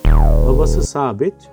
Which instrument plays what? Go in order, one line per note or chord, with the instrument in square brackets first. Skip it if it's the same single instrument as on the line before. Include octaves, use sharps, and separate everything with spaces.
[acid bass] D#1